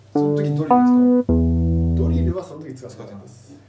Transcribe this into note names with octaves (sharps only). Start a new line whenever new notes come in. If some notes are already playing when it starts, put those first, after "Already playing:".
D3
B3
E2